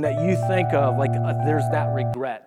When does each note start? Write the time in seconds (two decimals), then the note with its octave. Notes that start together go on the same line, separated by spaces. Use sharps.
0.05 A#2 E5
0.17 D5
0.30 A#2
0.43 G5
0.55 A#2 F#5
0.70 E5
0.80 A#2 F#5
1.04 A#2
1.30 A#2
1.40 G5
1.47 F#5
1.54 A#2 E5
1.71 D5
1.79 A#2
1.87 D5